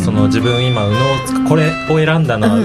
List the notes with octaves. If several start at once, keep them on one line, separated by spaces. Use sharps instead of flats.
C4
D6
C5
C4
E5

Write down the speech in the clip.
その自分今右脳これを選んだな、うん。